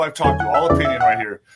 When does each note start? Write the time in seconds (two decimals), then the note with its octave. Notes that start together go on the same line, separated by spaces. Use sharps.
0.24 E2 D3 F#3 G#5
0.40 F#5
0.54 E5
0.70 E2 C#3 E3 D5
0.85 E5
1.00 F#5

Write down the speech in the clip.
I've talked to, all opinion right here.